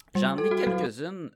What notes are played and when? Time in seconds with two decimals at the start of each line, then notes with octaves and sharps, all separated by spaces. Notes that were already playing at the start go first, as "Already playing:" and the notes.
0.15 G3
0.38 A4
0.51 F#4
0.67 F#3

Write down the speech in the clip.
J'en ai quelques-unes.